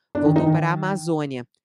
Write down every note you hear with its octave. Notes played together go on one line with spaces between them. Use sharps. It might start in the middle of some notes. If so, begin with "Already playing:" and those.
D4
D#3
D#4
D#3